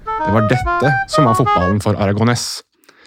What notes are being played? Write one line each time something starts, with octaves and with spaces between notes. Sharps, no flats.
A4
D#4
D#5
F#5
F4
G5
D#5
F#4
G#4
C#5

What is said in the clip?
Det var dette som var fotballen for Aragones.